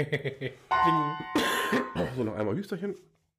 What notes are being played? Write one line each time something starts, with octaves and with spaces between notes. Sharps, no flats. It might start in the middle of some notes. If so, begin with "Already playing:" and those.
F#5 A5 A#5 C6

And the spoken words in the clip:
Bling. So, noch einmal Hüsterchen.